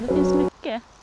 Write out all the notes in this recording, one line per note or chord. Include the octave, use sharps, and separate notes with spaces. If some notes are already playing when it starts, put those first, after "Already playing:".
F#3 C#4 F#4 B4